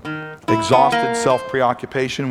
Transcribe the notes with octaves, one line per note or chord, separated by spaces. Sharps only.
D#3
E4
B3
A#3
C5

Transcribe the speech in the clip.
exhausted self preoccupation.